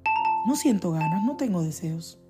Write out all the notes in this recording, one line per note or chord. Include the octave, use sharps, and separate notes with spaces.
A5
A#5
A5
A5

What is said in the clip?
No siento ganas, no tengo deseos.